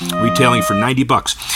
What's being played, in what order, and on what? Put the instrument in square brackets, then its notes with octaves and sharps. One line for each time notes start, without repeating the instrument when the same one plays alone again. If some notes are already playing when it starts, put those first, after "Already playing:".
Already playing: [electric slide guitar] F3 C4 F4
[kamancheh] D#5